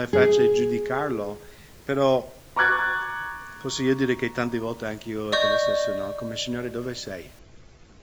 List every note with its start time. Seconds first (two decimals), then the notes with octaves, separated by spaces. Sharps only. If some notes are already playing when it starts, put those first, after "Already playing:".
0.13 G#4
2.56 A#5 C#6 D6 F#6 G#6 A6
5.32 D5 D#5 C#6 G6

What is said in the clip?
è facile giudicarlo, però posso io dire che tante volte anche io ho detto lo stesso, no? Come Signore dove sei?